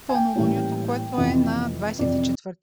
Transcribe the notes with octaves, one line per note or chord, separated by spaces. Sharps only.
G#5
G5
A2 E3 G3 A#3 C#4
F2 C3 E3
F2 C3 E3 D5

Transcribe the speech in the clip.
пълнолунието, което е на 24